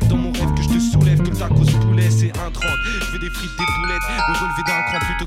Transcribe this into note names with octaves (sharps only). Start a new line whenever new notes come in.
A1
B3
D2
A#3
G1
F3
G2
D1
A2
F6 C7 D#7 F7 F#7
A5 D#6 C#7 D7
F#6 D#7
G#5 A#5 F6 F#6
G#5 F#6 B6 C#7 D#7
E6 G#6 F#7